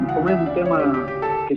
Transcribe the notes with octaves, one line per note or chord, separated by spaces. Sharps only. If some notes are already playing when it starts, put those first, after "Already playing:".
Already playing: D2 C#3 E3 G3
F#5
E5
D5
C#5
G4
G4
G4
A4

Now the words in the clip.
como- es un tema que